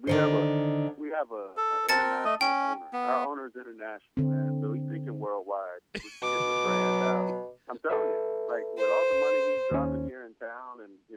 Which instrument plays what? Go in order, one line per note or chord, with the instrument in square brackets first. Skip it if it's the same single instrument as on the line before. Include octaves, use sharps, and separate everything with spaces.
[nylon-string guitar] D3 D#3 C5
[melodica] A4
[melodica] C4 A#4 [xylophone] A5 A6 C#7
[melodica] A3 D#5
[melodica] C#4 [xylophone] G5
[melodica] B3
[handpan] D3 C4
[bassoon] B2 [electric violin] D6
[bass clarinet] F#3
[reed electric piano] A4 B4 E5
[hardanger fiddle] C5
[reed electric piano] D#2 C#4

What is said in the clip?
We have a we have a, a international owner. Our owner's international, man. So he's thinking worldwide. We're just getting the brand out. I'm telling you, like with all the money he's dropping here in town, and you